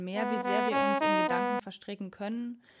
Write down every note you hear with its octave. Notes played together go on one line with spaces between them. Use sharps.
B3
B3
C#4
D#4
B3